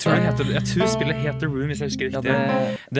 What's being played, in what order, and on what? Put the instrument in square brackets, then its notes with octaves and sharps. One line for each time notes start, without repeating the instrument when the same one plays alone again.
[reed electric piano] B2 [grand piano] G#3
[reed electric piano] C#2
G3
C#2
[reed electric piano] C3 [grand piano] A3
[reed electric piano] C3
C3
C3
E2
G#3
C4
B2
[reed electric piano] G#3 [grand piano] A#3
[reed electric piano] G#3 [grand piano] C4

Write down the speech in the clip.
tror, det heter, jeg tror spillet het The Room, hvis jeg husker riktig. det, Det